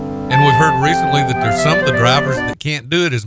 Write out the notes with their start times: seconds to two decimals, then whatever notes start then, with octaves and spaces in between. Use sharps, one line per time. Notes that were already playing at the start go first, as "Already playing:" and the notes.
Already playing: G2 D3 G3 C4
0.31 F2 C3 F3 A5
0.81 F2 C3 F3 G5
1.32 C3 F3 B3 G5
1.40 E5
1.44 F5
1.57 E5
1.70 D5
1.82 C3 F3 B3 C5
1.93 D5
2.04 C5
2.15 D5
2.25 C5
2.33 B2 B3 D4 D5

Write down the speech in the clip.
And we've heard recently that there's some of the drivers that can't do it as